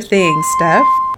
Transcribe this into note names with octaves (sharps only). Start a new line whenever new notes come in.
C6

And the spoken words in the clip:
thing, Steph.